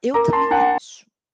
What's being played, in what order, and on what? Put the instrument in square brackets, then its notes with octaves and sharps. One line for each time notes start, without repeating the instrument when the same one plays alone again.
[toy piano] A#4 [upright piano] A#5 D6
[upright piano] A5 C6
[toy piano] D4 [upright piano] F#5 A5